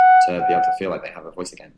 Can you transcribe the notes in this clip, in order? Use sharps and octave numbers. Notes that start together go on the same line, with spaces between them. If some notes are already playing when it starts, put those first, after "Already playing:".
Already playing: F#5
F#5